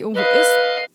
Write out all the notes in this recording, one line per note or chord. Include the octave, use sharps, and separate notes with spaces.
B4 D#5 F5